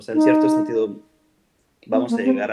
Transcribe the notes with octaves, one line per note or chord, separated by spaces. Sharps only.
D#4
C4
A#3
C4